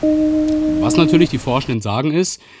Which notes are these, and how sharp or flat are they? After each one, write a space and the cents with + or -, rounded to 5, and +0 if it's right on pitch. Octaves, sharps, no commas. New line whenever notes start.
D#4 -15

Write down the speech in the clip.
Was natürlich die Forschenden sagen ist: